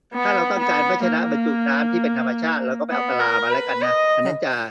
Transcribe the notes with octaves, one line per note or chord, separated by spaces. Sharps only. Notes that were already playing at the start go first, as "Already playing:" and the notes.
B3
B3
A#3
B3
A#4
B4
D#5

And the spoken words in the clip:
ถ้าเราต้องการภาชนะบรรจุน้ำที่เป็นธรรมชาติเราก็ไปเอากะลามาแล้วกันนะ อันนั้นจะ